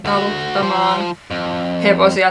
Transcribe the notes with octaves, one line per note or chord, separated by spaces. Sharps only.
D2 F#4
F3 C5
F2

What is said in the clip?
taluttamaan hevosia